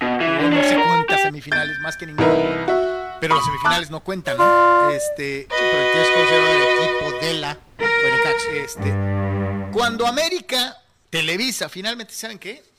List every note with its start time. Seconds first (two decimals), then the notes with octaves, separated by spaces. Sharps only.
0.02 B2
0.20 E3
0.39 D3
0.52 D4 C#5
0.78 A#4
1.09 G4
1.52 G6 A6 D7
2.18 C2 E3 D#4 A#4 B4 E5
2.68 F#4 E5
3.31 B5 C#6 D#6
3.65 A5 D6 E6 F#6
4.26 C#5
4.39 F4 D5
5.50 F#4 B4 D#5
7.81 A#4
8.78 G2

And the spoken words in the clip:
jugó no sé cuántas semifinales, más que ningún otro, pero las semifinales no cuentan, ¿no? Este, sí, pero el que es considerado del equipo de la fue Necaxa. Este, cuando América Televisa, finalmente, ¿saben qué?